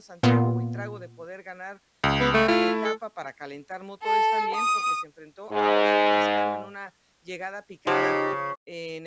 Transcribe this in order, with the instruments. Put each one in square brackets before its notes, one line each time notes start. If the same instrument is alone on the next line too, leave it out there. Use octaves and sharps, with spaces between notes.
[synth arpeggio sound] A#2 A#3 B3 F4
[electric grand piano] C#2
[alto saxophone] B3
A3
[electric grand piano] A3 E4 [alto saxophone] F4
[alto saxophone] A4
[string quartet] A4
D#6
[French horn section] G#2
[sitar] C#3 [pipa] F3 [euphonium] D#4 [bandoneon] G4